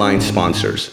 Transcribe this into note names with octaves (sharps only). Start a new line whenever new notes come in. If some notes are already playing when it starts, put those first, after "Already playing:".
Already playing: C#4
G#2
G#2